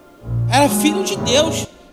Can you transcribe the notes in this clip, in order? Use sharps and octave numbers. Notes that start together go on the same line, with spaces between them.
A#1
F#3 G#3 A#3
E2 A2 C#3 G3 B3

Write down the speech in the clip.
era filho de Deus,